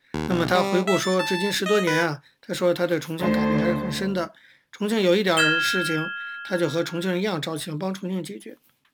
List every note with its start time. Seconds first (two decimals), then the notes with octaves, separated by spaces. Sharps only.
0.14 D#2
0.31 B1
0.55 G3
0.87 E5
1.02 A6
1.19 A5
1.66 D#5
1.87 B4
3.20 D2 D3 D#3 C5
5.37 F6 G#6 E7 G7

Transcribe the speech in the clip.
那么他回顾说，至今十多年啊，他说他对重庆感情还是很深的。重庆有一点事情，他就和重庆人一样着急，帮重庆解决。